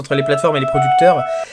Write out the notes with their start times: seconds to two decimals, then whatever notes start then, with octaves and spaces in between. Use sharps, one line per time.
0.11 E5
0.32 E5
0.54 E5
0.74 F#5
1.18 E5